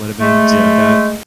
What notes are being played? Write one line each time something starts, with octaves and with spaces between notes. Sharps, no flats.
G#3 A3